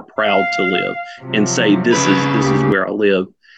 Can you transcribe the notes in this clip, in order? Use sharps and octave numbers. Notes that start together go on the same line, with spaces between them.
F5
C3 F3 F#3
C#3 B4
D2 A#3 G4